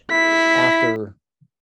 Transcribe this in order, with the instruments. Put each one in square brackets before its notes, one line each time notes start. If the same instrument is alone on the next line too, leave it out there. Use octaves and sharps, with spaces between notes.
[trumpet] E4 [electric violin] B6